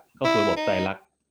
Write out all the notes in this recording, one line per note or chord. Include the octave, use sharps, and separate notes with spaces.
E4
D#4